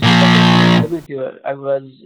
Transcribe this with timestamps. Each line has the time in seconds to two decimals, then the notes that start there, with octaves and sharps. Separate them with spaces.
0.03 A#2 F3